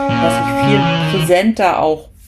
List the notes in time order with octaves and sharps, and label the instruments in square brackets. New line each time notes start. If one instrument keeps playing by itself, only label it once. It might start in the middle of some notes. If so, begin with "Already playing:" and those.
Already playing: [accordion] C#4
[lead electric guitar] A#2
C#3
E3
D#3